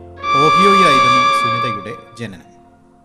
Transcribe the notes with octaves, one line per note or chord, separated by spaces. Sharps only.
C#5 D6